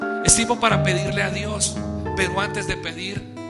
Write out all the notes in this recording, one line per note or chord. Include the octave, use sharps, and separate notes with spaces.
A3 G4 F5 F6
E2 D3 G3 D#5
F#4 A4 A5 A6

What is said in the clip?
Es tiempo para pedirle a Dios. Pero antes de pedir,